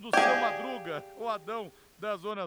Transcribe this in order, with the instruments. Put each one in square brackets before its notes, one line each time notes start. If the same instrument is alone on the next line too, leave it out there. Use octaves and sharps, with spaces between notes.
[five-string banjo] G4 G#4 [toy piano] D5 F5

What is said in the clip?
do seu Madruga, o Adão da Zona